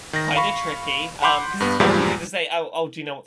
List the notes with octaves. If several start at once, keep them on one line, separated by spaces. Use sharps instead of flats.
D#3 A#6
F5 B5 C#6
F#5 B5 C6 D6 G6
G2 B3
E2 G2 A#2 F3 G3 G#3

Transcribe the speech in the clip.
kind of tricky, because it's very easy to say, oh, oh, do you know what